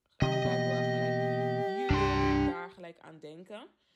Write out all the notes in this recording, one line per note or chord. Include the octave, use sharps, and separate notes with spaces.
C3 D#3 G4 D#5
B2 E3 A#3
C2 G2 D4 C6